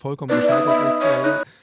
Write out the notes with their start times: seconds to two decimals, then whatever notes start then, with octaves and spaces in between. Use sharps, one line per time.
0.30 B3 D#4 B4 D5
0.48 B4 E5 D#6
0.67 D#5 E5 B5
1.02 C#5
1.24 D#4 F#6